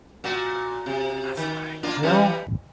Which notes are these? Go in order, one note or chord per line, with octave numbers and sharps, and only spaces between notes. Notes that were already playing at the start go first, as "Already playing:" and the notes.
A#2 F#4
C3
D#3
A#3 D4 F4
E3 G3 C#4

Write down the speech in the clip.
And I was like, well,